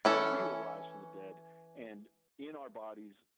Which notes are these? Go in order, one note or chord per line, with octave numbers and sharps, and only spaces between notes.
E3 C#4 A4